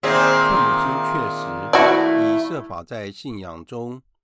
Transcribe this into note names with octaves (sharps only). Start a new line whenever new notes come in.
A#2 D#3 C4 G#4 C5 E5
A3 E4 F#4 D5